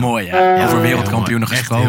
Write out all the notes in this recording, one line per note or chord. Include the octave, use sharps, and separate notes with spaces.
F#3
E3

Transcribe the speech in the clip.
Mooi? Ja, Over wereldkampioenen gesproken.